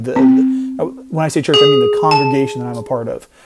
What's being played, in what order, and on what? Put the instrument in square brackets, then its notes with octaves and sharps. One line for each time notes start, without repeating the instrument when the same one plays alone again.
[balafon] C4
[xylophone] G#4
A5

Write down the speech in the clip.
The, the, when I say church, I mean the congregation that I'm a part of,